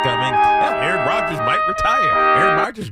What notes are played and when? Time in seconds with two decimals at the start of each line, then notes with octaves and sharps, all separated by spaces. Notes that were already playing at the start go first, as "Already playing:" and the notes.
Already playing: G#3 D#4 G4 A#5
0.30 G#5
0.67 E5
1.38 D#5
1.74 D#5
2.10 A#3 D#4 G4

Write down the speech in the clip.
coming. Hell, Aaron Rodgers might retire. Aaron Rodgers